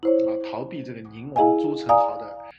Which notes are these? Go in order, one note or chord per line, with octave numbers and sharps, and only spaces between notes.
E4 C5 C#5
E4 G#4 D#5 F5 G#5
D5 F5 G#5 A#5 D#6